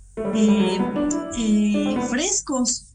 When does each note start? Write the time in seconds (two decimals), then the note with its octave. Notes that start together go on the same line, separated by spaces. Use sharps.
0.17 A3
0.25 G3
0.33 A3
0.48 G3
0.59 F#3
0.69 G3
0.80 B3
0.96 D4
1.11 E4
1.74 D4
1.86 C4
1.96 B3